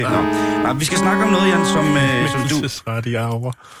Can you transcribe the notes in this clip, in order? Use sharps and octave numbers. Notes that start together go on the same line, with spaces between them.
A2 G#3 D#4
G3 C#4